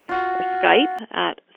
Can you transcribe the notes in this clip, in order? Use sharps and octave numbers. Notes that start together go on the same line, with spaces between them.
F4 F#4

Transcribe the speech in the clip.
Or Skype at